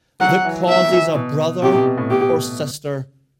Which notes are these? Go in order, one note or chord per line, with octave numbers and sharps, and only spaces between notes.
F#3 F#5
E3
E5
E3
B2
C3 G4
B2
B2
A2
B2 G4
B2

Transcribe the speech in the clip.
that causes a brother or sister